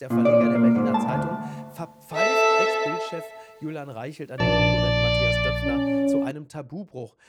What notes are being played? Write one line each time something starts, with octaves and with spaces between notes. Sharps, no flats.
A#2
D5
A#2
A#3
G#2
A5
D2
A4 E5
A#1 D5 A5
C#4